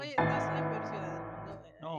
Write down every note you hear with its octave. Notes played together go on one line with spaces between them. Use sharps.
G#1 A2 B4 G#5 A6 C7